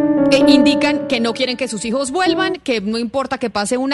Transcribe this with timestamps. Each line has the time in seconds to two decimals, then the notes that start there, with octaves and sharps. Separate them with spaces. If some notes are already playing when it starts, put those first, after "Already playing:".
Already playing: D4 D#4
0.17 C#4
0.41 D4
2.26 E4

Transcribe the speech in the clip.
eh, indican que no quieren que sus hijos vuelvan, que no importa que pase un